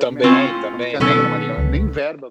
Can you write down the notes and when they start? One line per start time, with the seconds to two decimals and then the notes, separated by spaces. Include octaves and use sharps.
0.24 C4 C#4 F4
1.00 B2 D#3 F#3 B3 C#4 A4
1.58 C#2 D3